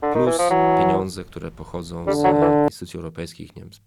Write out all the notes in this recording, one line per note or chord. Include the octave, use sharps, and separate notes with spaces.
D3
D#3
E3
F3
E3 F#3
D3 G3
F#3
E3